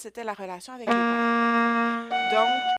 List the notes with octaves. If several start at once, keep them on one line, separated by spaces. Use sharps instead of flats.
A#3
F#5